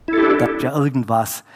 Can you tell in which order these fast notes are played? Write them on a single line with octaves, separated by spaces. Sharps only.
E4 A4 G4 D4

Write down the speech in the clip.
Da ist ja irgendwas.